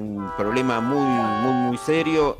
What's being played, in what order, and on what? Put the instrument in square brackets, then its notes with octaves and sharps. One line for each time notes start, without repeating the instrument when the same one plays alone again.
[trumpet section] E4 G4 B4 E5
F#4 C#5 G5
A3 C#4 G4